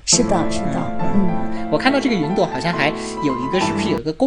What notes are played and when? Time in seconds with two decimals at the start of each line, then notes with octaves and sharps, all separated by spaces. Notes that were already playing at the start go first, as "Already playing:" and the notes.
0.12 A2 F3 A3 E4
0.28 D5
0.34 E5
0.56 F5
0.78 F5
0.99 A2 F3 A3 E4 A5
1.28 G5
1.57 F5
1.86 B2 A3 E4 E5
2.08 F5
2.23 A5
2.30 G5
2.52 A5
2.73 B2 A3 E4 C6
3.17 B5
3.30 C6
3.43 B5
3.53 G5
3.61 G2 E3 A3 E4 A5